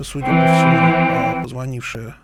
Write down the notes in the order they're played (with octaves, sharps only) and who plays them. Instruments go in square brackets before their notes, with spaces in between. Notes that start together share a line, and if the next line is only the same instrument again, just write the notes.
[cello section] E3 C4 [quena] G5